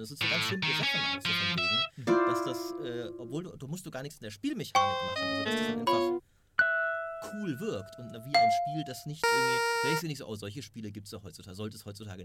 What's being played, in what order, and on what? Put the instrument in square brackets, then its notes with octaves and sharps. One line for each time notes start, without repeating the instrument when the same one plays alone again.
[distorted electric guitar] A2
D#3
C#4
F3
E5
[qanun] E4 F4 C5 D5
[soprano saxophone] C5 [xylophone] G5 C#6
[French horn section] C#4 [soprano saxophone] D#5
[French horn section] B2 D3 A#3 [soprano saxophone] A3
[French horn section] B3 F4 [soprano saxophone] C#5 [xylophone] B5
[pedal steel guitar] E5 F#6
[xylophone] F5
[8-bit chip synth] A#4